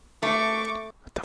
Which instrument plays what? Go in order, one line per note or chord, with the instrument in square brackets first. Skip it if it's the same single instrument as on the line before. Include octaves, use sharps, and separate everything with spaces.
[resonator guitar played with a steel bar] A3 [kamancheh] C#6 D6